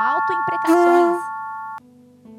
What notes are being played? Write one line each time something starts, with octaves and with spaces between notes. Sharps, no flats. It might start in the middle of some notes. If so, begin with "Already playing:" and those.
Already playing: A5 C#6 F6 A6
E4
F4